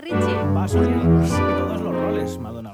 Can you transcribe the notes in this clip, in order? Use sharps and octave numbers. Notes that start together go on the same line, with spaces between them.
G2 A3 D4 F#4 B4
G2
F2 G#3 B3 E4 G#4
E2
F2 A#3 D4 G4 B4 D5
C4 D#4 G#4